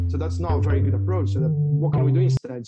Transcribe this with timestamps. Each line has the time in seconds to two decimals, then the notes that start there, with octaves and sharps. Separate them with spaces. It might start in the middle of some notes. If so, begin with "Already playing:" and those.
Already playing: F2
0.49 F2
0.60 G2
0.70 F2
0.79 G2
1.39 D#3
1.53 D3
1.93 D3
1.98 C3